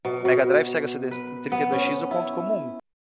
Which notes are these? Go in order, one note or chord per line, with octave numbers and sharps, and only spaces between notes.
B2
B2
B4
B3
C#4
E4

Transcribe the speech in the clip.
Mega Drive, Sega CD 32X, eu conto como um.